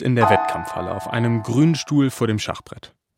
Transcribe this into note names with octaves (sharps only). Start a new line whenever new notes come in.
E5 F#5 G#5 A5 C6 D#6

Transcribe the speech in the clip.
in der Wettkampfhalle auf einem grünen Stuhl vor dem Schachbrett.